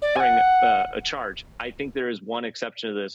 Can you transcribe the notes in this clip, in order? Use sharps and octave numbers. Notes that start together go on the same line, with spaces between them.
D5
G#5
F#5